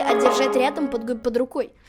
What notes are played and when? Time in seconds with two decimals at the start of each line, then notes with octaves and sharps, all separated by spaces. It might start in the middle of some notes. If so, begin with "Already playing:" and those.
Already playing: C#4
0.09 G#4
0.26 G#3
0.42 C#4
0.74 C#4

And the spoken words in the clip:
а держать рядом под, под рукой.